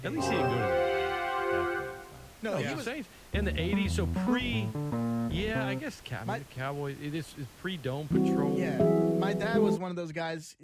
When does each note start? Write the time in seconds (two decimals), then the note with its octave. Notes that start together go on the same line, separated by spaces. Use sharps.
0.14 F#2 C#3 C4 G4 C5 E7
0.52 F4 G4 C5 F#5
3.34 D2
3.59 E2
3.73 G3
3.85 E2
4.16 F#3
4.28 B3
4.40 F#1
4.53 A2
4.75 D3
4.92 A#2
5.29 D1
5.55 C3
8.11 E3 G3 C4 F#4
8.80 E3 F#3 F#4 G#4 E5
9.54 G#3 G4 A4